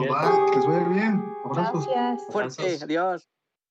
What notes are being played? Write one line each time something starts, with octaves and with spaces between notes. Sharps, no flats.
G4 G#4 C#6 D#6